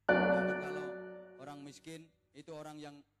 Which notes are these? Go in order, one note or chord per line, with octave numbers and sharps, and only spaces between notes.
F#3 D5 F#6